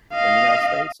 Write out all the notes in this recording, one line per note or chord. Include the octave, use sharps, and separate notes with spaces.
D#5 F5